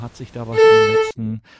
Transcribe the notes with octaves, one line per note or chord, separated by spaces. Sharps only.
A4